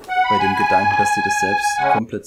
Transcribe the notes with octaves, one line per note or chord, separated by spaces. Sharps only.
F#5
B5
G#5
G#5
C#3 G#3 C#4 F#5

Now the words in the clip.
bei dem Gedanken, dass sie das selbst komplett